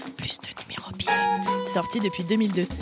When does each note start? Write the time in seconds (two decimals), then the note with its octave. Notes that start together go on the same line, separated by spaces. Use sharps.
1.07 A#4 G#5
1.47 B4